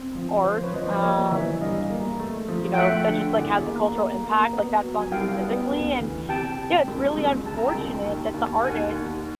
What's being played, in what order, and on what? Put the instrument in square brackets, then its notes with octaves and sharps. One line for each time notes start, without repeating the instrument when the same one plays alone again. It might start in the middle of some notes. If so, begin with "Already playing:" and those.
Already playing: [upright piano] C4
F3
[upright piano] F3 [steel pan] C5
[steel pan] B4 C#5
[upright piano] F3 [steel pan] D#5
[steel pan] C5 D5
[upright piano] A#3 [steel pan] C#5 D#5
[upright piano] E3 [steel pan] D5 E5
[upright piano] G2 [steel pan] D#5 F5
[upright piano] A#3
A3
F3
[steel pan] G5
[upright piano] A3 [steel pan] E5 F#5
[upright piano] D3
E2
A#3
A#3
A#3
B3
F#3
[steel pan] G#5
[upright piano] C2 [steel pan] F5 G5
[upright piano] B3
D2
E3
[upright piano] C3 [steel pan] G5 A5
[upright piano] C3
C#2
C#2
[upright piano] C#3 [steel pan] A5
[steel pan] A#5
G5 A5
[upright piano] C#2
D#2
D#2
[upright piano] D#2 [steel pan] F#5 G#5
[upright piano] D#2